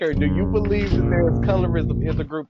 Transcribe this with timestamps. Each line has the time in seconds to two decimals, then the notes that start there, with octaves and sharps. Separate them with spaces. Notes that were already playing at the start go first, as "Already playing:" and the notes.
0.13 D1 F#2
0.90 F1 A#1 A#2 C#3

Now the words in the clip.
her, do you believe that there is colorism in the group?